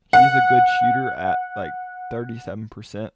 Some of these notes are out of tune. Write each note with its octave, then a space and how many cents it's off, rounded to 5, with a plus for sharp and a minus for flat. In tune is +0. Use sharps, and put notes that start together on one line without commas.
F#5 -20